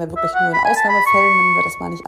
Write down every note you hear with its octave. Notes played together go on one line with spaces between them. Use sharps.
E5
F#5
B5
G#5
A5
B5
C#6